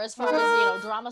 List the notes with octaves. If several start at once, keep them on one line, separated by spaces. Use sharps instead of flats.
B3
B4
D#4
A#4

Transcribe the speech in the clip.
as far as you know drama